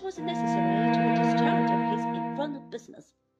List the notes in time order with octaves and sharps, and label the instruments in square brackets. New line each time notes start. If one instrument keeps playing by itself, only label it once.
[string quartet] E3 A#3